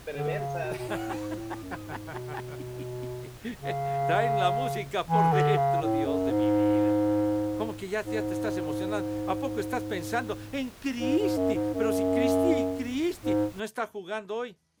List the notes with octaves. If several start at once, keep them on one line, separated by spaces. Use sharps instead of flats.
D3
C#3
B2
B2
A2
G#2
A2
F#2
G#2
B2
C#3
E3
D3
C#3
A2
F#2
G#2
G#2
G#2
G#2
F#2
G#2
F#2
G#2